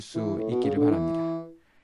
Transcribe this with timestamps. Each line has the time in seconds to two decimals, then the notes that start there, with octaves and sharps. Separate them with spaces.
0.15 E3
0.38 A2
0.51 B2
0.63 C#3
0.77 D3
0.90 E3